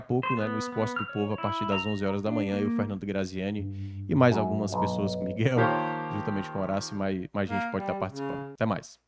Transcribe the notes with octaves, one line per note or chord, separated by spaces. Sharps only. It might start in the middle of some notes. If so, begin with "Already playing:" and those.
C5
B3
B3
F6
C#5
E4
A#5
D4
A#3
G2
F#2
B1
D#3 F3 A#3 G4 C5 C#5
A#3
G3
C#3